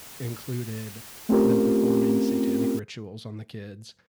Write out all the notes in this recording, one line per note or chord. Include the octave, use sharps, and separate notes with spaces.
A3 C4 C#4 F4 G4 A#4